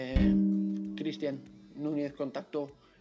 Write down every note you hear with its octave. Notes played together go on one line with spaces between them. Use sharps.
G3 D#4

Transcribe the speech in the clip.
Cristian Núñez contactó